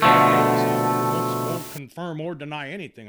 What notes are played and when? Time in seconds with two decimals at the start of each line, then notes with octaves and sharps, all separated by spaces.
0.02 B2 D3 F3 A3